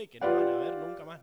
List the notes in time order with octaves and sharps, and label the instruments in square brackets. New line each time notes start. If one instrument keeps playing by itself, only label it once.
[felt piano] F4 G4 B4 D5 F5 F#5